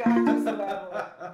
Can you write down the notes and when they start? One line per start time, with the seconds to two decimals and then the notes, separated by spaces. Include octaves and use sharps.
0.06 A#3
0.16 F4
0.27 D4